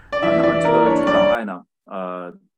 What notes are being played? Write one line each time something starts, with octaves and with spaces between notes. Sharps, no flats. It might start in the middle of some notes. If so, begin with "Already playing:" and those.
D5
E3 E5
E3 D5
A#3 A#4
D4 C#5
G3 D5